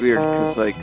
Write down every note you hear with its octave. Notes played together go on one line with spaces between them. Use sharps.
D#3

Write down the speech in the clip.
weird cause like